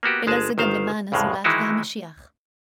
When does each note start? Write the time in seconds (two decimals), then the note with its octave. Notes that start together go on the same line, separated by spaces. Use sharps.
0.03 A#3 B3 F#4 G4
0.27 G1 G#3 G#4 A5
0.58 G1 D#3 C5 F5
1.12 C2 F2 A2 C#3 G#3
1.44 D#3 E3 G#3 D#4 E4 F#4